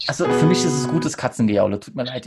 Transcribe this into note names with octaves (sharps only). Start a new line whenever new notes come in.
B2 B3 G#4